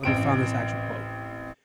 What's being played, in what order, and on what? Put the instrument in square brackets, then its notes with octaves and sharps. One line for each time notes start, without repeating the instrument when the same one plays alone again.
[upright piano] A1 C4 D7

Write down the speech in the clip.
Let me find this actual quote.